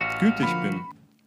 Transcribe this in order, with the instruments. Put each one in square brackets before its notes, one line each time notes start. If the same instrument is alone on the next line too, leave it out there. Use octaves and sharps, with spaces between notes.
[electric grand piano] A1 [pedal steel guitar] F#4 [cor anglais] F5
[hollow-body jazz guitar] D3 F3 A#3 [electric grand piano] B5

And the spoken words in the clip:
gütig bin?